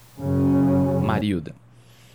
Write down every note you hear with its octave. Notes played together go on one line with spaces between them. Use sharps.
F#2 C#3 F#3 C#4